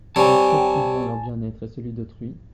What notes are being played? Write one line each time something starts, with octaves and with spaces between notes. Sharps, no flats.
G3 C4 C#5 G#5 A5